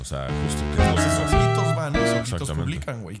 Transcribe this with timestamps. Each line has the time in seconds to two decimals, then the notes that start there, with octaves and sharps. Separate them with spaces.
0.29 D2
0.78 F2 E3 G#3 C4 F#4
0.96 F#2 C#4 D#4 E5
1.32 A#2 D#3 G4
1.94 A#2 A#3 C#4 E4 D5 B6